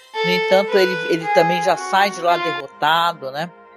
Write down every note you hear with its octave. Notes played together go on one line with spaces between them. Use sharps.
A4
B4
G#4
F#4
F4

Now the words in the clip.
No entanto, ele, ele também já sai de lá derrotado, né?